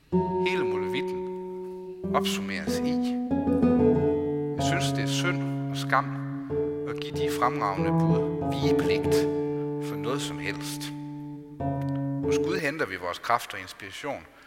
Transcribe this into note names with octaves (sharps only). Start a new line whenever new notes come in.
F#3
G3
B3
C#4
B3
B3
D3
D3
C#3
D3
D3
E3
D3
C#3
D3
D3
D3
C#3
D3